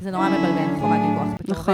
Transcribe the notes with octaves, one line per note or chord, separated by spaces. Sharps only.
D3 F#3 C#4 E4
A2 F#3 A3 D4 G#4